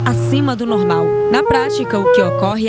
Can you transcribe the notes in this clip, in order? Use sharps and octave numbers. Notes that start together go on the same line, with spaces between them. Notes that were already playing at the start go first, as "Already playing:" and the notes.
Already playing: A#2
B2 G#4
A#2 A#4
G#4
A#4
B4
A#2 C#5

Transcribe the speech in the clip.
acima do normal. Na prática, o que ocorre